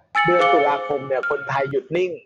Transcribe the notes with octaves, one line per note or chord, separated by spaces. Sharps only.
G#5 E6 A6 C#7 F#7
G#4 C5 F5 D6 C#7 G7
F6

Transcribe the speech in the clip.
เดือนตุลาคมเนี่ย คนไทยหยุดนิ่ง